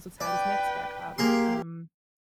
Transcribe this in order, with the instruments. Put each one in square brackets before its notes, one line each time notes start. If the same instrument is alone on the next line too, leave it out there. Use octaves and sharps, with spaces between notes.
[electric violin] B4 G5 [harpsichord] D5
[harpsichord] A#3 G#4 C6 [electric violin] G4